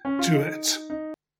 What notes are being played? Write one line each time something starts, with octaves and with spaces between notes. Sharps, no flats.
C#4
F4
D#4
D#4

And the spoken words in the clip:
to it.